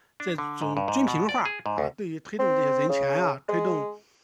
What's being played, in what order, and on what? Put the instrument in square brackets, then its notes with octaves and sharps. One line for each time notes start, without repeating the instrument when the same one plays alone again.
[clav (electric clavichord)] D4
D3
G#2
G2
G#2
B2
D5
G#4
G#2
D2
[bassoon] C4
C#3
G#3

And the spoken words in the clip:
这种均平化啊，对于推动这些人权啊，推动，